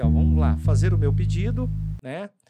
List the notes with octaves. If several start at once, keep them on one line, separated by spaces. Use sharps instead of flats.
D#2
G#1